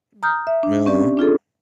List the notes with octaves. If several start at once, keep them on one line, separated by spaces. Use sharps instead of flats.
A#5 D#6 F6 G6
E5
D4
C4 C#4 G4 D5
D4 F4 G#4 A4